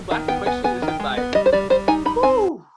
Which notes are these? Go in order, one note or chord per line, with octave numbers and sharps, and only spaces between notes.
D#3 F5
B3 G5
B3 G#5
B3 G#5
D#3
G5
G#3
B3
G3 D#5
C5
G3 D5
G3 C5
D#4 G#5
D#4 B5
C4 G#5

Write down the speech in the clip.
black equestrians it's just like whoo